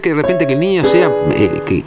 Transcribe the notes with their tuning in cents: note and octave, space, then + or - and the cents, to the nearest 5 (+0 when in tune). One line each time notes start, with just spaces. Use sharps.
C#5 -20 E5 +15
D4 +0 G#4 -5 B4 +0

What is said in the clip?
que de repente que el niño sea, eh, que,